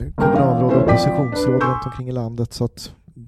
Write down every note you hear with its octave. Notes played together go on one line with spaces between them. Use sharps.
F#1 G2 A#3 A#4 G5
A1 F5
E3 A3 C#4 C5
G#1 F3 D5 G5 D6 B6
D4 B4
G#5 C6 C#6 E6 G6